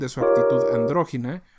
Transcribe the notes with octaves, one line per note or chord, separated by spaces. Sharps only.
D#4 F4 G4 A#4 C#5 D6